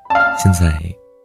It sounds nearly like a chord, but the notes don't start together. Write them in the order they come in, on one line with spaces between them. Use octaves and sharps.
A5 F5 F6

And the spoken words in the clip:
现在